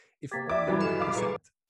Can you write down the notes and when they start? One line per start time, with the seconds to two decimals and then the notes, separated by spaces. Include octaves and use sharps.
0.31 C3 A#3 G4 G#6 A6 B6
0.50 D5 E5 D6
0.68 G2 E3 F#3 B4
0.80 A4 D#5 F6 C#7 E7
1.00 F5 D6
1.16 A#2 G#4 B4 A#5 C#6